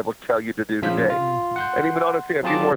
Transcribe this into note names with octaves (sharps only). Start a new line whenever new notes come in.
A#1 C#3 F3 F4 B6
F4
F#5 C6 G6
F#3 C4 F4 G#4 A5 D6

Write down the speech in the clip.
will tell you to do today. Mm-hmm. And he went on to say a few more